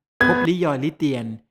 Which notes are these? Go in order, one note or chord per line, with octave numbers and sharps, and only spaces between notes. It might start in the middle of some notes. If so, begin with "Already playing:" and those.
B3 G#6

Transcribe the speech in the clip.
พบลิยอยลิเตียน